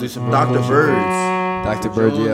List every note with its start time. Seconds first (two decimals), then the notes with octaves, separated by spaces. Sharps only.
0.15 B2
0.84 F#3